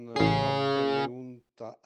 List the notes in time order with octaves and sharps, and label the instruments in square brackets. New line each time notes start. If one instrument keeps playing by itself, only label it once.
[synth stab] A1 C7 [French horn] C#3 [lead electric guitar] C#4 G#4